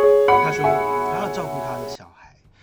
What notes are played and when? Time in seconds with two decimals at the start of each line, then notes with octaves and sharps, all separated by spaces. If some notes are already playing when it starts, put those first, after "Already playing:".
Already playing: G#4 C#5
0.28 F#5 B5
0.64 E5 G#5